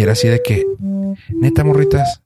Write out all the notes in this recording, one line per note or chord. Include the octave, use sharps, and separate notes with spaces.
A4
B4
G4
G3
E4
G4
F5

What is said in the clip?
era así de que, neta, morritas.